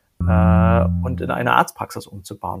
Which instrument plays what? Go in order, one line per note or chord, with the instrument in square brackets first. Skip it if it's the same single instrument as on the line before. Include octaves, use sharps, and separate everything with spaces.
[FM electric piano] F2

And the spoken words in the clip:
äh, und in eine Arztpraxis umzubauen.